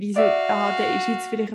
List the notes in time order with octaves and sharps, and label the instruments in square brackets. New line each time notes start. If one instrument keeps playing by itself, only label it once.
[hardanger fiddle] F#4 F5 [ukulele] D5 E5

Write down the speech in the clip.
wie so, ah, der ist jetzt vielleicht